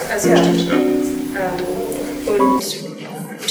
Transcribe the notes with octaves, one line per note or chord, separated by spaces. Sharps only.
F3 A3 C#4 F4
C4 D4 F#4
C4 C#5 B5 C#6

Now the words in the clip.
also, ja. Ähm, und